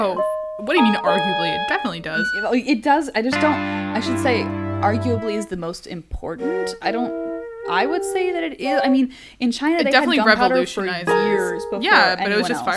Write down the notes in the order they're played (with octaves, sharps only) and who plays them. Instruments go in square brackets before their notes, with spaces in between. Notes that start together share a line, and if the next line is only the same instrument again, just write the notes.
[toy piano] D#5 C6
[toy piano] A4 A#5 D#6 [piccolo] G#5
[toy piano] A4 D5 [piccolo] G#5
[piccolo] F#6
[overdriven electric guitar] G2 [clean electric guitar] D4 F4
[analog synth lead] E4
[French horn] F#3 [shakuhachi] A#4
[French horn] E4 [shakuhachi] A#4
[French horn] G4
[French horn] C#5 [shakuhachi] G5
[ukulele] G#4 A#4 A#5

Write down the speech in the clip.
Oh, what do you mean? Arguably, it definitely does. It does. I just don't. I should say, arguably is the most important. I don't. I would say that it is. I mean, in China, It they definitely had gunpowder for revolutionizes- years before. Yeah, but it was just else.